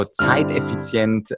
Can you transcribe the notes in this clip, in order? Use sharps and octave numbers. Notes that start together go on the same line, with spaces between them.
G2 D3 G3 C4 E4 F6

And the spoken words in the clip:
zeiteffizient